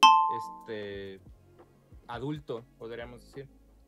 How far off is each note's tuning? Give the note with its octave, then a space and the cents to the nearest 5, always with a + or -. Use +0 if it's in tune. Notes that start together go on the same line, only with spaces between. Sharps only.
A5 +0 C6 +0